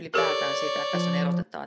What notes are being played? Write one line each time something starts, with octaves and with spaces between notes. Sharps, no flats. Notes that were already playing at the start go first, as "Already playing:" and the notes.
G4 A4 A#4 C#5 D5
F3